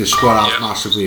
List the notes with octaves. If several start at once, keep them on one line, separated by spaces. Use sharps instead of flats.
D6
A#6
B5